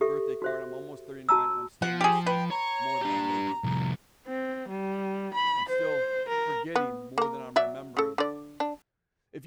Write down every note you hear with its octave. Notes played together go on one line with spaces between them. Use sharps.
G4 A4 E5
F#4 C5 E5
F#4 A5 A#5 E6
F3 F#5
G4 G#4
B4 G5
C#5 A#5
D4 G4
C2 F3
C4
G3
B5
C5
A#4
B3
A#3 A#4
F#3 D5 E5
C#3 A4
D3 D5
D4